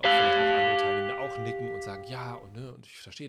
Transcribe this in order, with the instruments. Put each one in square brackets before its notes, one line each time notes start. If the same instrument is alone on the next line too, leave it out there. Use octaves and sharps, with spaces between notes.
[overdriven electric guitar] G4 F5